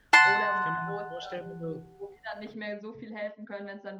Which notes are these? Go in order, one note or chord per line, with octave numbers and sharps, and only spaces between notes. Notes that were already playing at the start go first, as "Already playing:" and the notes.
F#5 A5 C6